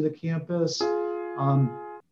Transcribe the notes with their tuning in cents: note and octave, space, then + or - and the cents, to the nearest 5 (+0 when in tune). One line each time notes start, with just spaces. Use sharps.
F4 +0 G#4 +15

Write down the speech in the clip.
the campus. Um,